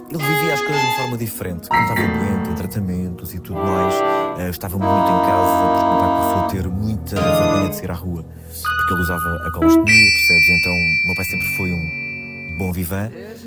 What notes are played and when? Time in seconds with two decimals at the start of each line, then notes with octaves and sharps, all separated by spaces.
0.19 G#4
0.72 G#4 A5
1.71 A#5 E6 B6 C7
1.96 E1 A2 A6 B6
3.52 G2 D3 G3 D4 E4 G4
4.80 F#2 A#3 D#4 E4
7.16 D3 E3 G#3 D4 F4 D#5 D#6
8.65 D#6 F#6
9.62 E4
9.87 B6 D7 E7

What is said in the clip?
Ele vivia as coisas de uma forma diferente. Como estava doente, em tratamentos e tudo mais, uh, estava muito em casa, porque o meu pai começou a ter muita vergonha de sair à rua. Porque ele usava a colostomia, percebes? Então, o meu pai sempre foi um bom vivan,